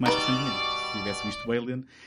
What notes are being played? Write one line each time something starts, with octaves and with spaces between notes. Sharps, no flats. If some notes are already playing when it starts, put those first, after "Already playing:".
B2 G3 D#4 B4 D5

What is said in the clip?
mais recentemente. Se tivesse visto o Alien,